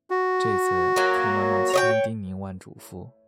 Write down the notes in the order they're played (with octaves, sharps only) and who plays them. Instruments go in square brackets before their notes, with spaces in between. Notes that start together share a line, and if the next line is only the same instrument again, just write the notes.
[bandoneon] F#4
[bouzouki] F#3 A#3
C#5 D#5 G5